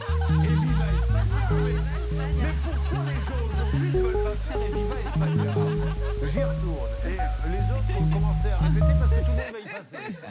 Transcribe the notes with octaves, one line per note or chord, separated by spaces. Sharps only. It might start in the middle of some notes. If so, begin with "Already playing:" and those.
Already playing: A#4
D#2
D#3
D#3
A#1
A#1
G#2
A#1
D#3 G#4
A#1
A#1
D#3
C#2
C#2
C#2
C#3
C#2
C#2
C#2
C#3
G#1 F#4
G#1 G#4
G#1
G#1 G#4
G#1 G#4
G#1
D#3
G#2
D#3 G#4
G#1
G#1
G#1
D#3 C#5
G#1
G#1
G#1
G#1 F#5
G#1
G#2
G#1
D#3
G#1
G#1
D#3
C#2 D#5
C#2
C#2